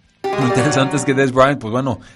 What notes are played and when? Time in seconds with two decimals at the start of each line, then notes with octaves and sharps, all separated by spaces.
0.24 G4
0.33 G#3
0.41 A#3
0.50 G3
0.58 F#3